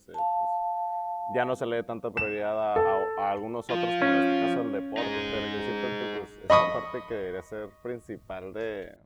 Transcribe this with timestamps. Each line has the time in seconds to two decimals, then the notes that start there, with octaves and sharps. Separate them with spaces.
0.14 F5 A5
2.17 E7
2.76 A4
3.70 F3 F4
4.02 C#4
4.98 D#4 G#4
6.50 D#5 B5 C#6 D#6